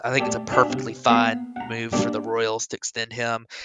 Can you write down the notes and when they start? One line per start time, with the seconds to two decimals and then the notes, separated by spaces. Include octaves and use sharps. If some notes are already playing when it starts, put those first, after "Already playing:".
0.19 A3 G4 A4 C#5 D5
0.52 C#4 D4 F4 F#4 G#4 E5
0.70 C3
1.09 A#3 B3 G#4 A#4 B4 F5
1.56 F#5 A#5
1.93 G3 A#3 D4 A4 C#5 D5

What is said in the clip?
I think it's a perfectly fine move for the Royals to extend him,